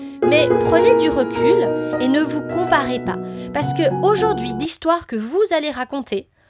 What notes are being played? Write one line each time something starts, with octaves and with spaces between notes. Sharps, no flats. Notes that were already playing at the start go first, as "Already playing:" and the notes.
Already playing: C#4
A#2 G#4
B4
A#3 G#4
A#4
E4 A#4
E4
B2 A#4
D#4
D#4 D#5
B2
B2 E5
F#5
E5
B3
F#3
B3
C#3 F#5
F#3 G#5
C#2 F#5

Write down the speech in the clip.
Mais prenez du recul et ne vous comparez pas. Parce que aujourd'hui, l'histoire que vous allez raconter,